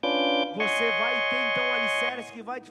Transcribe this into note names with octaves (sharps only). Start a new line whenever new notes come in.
C#4 D4 F4 B4 D6 G6
C#5 D#5 F#5 G#5 C6 C#6